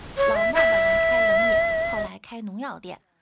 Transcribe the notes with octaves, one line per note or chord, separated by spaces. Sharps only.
C#5
E5
E5